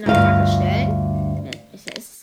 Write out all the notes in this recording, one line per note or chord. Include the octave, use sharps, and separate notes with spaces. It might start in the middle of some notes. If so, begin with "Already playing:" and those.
D2 G2 F4 F5